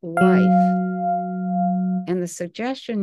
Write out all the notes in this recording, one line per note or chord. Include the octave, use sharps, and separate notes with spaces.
F#3 F5